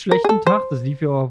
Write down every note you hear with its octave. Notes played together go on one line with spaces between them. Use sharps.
A#4
G#4
A4
C5